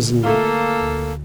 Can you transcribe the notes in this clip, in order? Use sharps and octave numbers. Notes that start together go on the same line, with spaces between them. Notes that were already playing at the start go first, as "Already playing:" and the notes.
A3 A#3 F4 A4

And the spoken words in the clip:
z Nim.